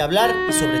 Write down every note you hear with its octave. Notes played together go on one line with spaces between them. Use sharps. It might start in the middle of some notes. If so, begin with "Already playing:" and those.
F#4
D#4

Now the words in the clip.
hablar y sobre